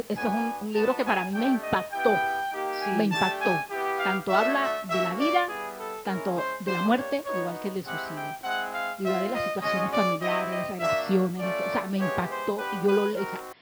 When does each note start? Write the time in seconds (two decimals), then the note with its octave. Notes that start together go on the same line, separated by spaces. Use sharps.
0.15 B3 D4 F#4 G#5
0.74 B3 D#4 F#4 A5
1.04 G#5
1.33 A3 D4 G4 G5
1.62 D#5
1.92 B3 E4 G4 G5
2.52 A#3 D#4 G4
2.81 G#5
3.11 A3 D4 G4 A5
3.40 G#5
3.70 B3 E4 G4
3.99 F5
4.29 A3 D4 F#4 E5
4.59 E5
4.88 A#3 C#4 F#4 E5
5.18 D5
5.47 G3 B3 E4 G#4
5.77 A4
6.06 G#3 C#4 E4 A#4
6.36 C5
6.66 A#3 D4 G4 C5
6.96 C#5
7.25 B3 D#4 F#4 C#5
7.84 G#3 C4 E4 G4 F#5
8.14 G5
8.43 G#3 C4 E4 F#5
8.73 F5
9.02 C4 F4 E5
9.32 D#5
9.62 G#3 C#4 F#4 D#5
9.91 D5
10.21 C4 E4 G4 D#5
10.50 D#5
10.80 A#3 D4 F#4 E5
11.39 A3 C#4 F4 D5
11.98 G#3 B3 E4 G4 C#5
12.28 C5
12.57 B3 D4 G4 B4
12.87 B4
13.16 C4 D#4 F#4 A#4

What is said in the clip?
Ese es un, libro que para mí me impactó, sí. me impactó. Tanto habla de la vida, tanto de la muerte, igual que el del suicidio. Igual de las situaciones familiares, relaciones y todo. O sea, me impactó y yo lo... O sea,